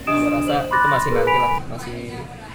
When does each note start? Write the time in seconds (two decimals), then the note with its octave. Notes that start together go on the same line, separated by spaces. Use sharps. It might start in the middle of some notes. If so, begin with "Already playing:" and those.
0.07 D4 G4 D#5 D#6 D7 E7
0.47 C5 F#7
0.71 B5 C6 D6 F#6 A6 A#6
1.10 G#4 A#4 B4
1.27 G#5 B5 B6 D7 F7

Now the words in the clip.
gue rasa itu masih nanti lah masih